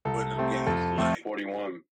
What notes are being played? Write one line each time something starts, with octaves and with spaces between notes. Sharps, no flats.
C2 A4
C3 A3 C4
F2 A4
F3 A3 C4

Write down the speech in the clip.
one of them games like forty one